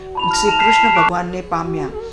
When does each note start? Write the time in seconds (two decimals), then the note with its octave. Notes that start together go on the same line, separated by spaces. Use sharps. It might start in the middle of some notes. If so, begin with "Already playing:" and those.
0.15 A5 B5 F7
0.31 F6 A#6
0.48 A5 E7 F7
0.60 F6 B6 C7 E7 F7
0.83 C7
0.95 C#6 D6 F#6 C7 D7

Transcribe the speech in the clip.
શ્રી કૃષ્ણ ભગવાનને પામ્યા.